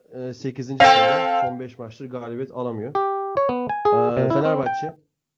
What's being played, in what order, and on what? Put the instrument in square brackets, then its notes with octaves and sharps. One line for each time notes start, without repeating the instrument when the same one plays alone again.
[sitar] C4 A4 [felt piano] F5 G5
[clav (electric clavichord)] G4
C#5
B3
G#5
G#4
C3
E4
C4
G5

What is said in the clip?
8. sırada son 5 maçtır galibiyet alamıyor. Ee, Fenerbahçe